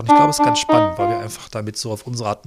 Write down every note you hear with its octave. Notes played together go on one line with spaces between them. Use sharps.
D4
D4
D#4
F4